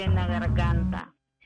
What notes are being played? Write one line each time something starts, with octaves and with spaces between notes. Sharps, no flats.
A1 F#2
A3
C#2 G#2 B2
F#3